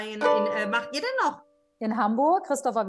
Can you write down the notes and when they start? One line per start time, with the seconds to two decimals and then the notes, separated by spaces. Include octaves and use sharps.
0.21 D4 A4 B4 D5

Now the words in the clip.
In, in, äh, macht ihr denn noch? In Hamburg? Christopher,